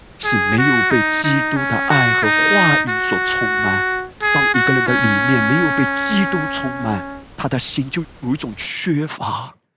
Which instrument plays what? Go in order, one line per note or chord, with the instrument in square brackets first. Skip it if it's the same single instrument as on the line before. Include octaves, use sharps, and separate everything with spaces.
[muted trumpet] G#4
F#4
D#4
D#4
C#4
F#4
D#4
F#4
G#4
F#4
C#4